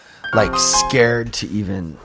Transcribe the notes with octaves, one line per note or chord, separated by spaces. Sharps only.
G6
C3 F3 C4 C#6 F6
C6 D#6
G#5 C6